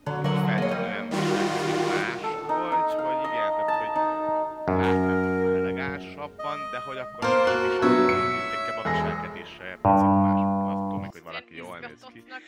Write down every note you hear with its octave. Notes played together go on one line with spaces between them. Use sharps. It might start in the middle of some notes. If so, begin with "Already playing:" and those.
D3 F#3
D3 F#3 A#4 F#5
F3
G#3 A#3 C#5 D#5
G3
D#3 G3 F4 F#4
A4
D#4
D#4
F5
D#5
A5
D#4
F#2
A#4
D#5
A#3 A#4 C5 A5
F#4 F#6
G2 B2 F#3 C#5 E5 E6
C#7
E1 G#4 A4 A#6
G2